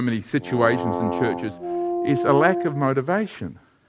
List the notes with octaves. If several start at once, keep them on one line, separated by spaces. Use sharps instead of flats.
F2
F4